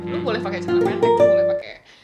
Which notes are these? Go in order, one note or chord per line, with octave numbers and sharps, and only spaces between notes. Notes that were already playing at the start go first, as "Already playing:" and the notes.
Already playing: G2 F3
F4
A#4
G4
A#4
D5